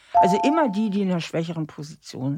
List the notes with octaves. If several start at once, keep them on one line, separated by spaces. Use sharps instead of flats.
F5 A5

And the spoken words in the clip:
Also immer die, die in einer schwächeren Position